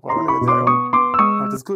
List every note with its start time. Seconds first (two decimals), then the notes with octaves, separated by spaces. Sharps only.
0.09 A#5 C6
0.16 E4
0.28 B5 C#6
0.41 B2
0.48 C6 D6
0.67 B3 C#6 D#6
0.93 B3 C6 D6
1.14 E6
1.19 G#3 C#6 D#6